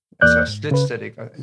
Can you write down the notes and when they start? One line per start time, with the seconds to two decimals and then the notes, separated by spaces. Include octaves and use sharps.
0.21 E2 A#3 D5 F#6 G6
0.48 G#2
0.71 C#3 B4